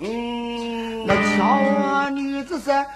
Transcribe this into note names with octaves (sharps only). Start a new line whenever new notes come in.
G3 G#3 D4 G4 D#5